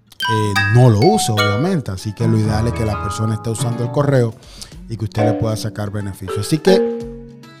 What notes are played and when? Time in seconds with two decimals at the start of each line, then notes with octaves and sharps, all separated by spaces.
0.20 B5 G6 G7
0.56 G5 D#6 G6 G#6 A#6 E7
1.02 F#5
1.37 B4 D#5 D6 F6 C#7 F#7
2.20 E3 F#3 G#3
2.44 E2 G#2 D3
2.71 E4 G#4 C#7 E7
2.92 G#5 C6 D#6 F6
3.58 B2 D3 F3 C#4 F#4 A4
5.18 D4 B4 C#5 D#5 F5 F#5
6.28 G4 A4
6.67 A#3 A#4 C5